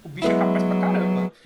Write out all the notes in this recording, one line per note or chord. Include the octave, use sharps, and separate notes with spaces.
F#3 G#3 B3 E4